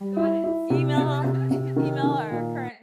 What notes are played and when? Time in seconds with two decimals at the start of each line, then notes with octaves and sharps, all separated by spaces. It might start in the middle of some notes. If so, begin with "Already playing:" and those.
Already playing: G3
0.17 E4
0.44 E4
0.70 C3
0.97 C3
1.24 C3
1.51 C3
1.76 D#3
2.03 D#3
2.31 A#2